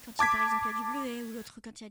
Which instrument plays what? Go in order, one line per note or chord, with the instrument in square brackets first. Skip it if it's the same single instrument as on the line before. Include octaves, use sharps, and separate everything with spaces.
[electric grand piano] A5 D6 G#6 B6